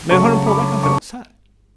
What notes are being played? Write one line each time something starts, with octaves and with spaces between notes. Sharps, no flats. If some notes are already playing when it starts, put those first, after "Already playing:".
C#3 F#3 A3 A5 C#6
B5 D6
C#3 A5 C#6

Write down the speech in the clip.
men har de påverkan för oss här?